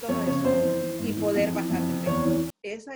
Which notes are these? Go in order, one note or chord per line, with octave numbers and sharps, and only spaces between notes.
F2 C#5
C#3 C#5
F2 C5
E3
E3
G#2
E3
F2
E3
F2
C3
E2 C#5
E3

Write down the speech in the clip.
todo eso y poder bajar de peso. Esa